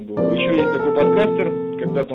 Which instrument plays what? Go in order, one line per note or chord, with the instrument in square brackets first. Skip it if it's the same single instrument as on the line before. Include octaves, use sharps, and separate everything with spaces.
[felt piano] C3 F3 A#3 F4 A#4 [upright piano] D5
[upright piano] C5
A#4
A4
[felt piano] C3 F3 A#3 F4 A#4 [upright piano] A4
[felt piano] E3 G3 A#3